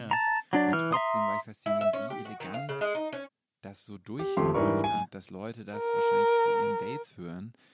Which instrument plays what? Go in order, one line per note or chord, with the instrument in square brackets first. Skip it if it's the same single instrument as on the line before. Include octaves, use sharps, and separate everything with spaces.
[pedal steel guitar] A5 A#5
F#3 D4 D5
E3 F6
E5 A#5 C6 D#6
[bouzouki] E4
E5
C#4
G4
F#4
D#3
F5
C#3
G#3
D#4
C#4
[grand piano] G4
G#1 F2 A3 G4 C6
G#2 E3 G3 D4 A#4 C#6
G#5
[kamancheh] A#4